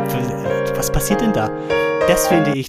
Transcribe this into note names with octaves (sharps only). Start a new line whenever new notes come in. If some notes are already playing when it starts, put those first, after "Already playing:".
Already playing: C#3 G3 A#3
C5
A#4 C#5
C#5
D#3 A#3 G#4 C5
A#4 C#5
C5 D#5
G5
D#3 G#3 C#5 F5